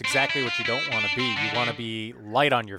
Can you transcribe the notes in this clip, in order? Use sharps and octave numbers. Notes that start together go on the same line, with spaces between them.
C4
D4
E4
F4
E4
D4
C4
D3
D3